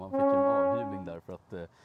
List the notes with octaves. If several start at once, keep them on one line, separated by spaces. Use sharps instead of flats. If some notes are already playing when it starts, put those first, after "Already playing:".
C#4